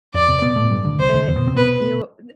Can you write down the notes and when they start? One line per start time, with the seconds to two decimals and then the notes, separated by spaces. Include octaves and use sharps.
0.14 F2 F3 D5
0.28 C3 C4
0.42 B2 B3
0.56 A2 A3
0.70 G2 G3
0.85 D2 D3
0.99 C2 C3 C5
1.14 D2 D3
1.28 E2 E3
1.37 B2 B3
1.46 C3 C4
1.56 B2 B3 B4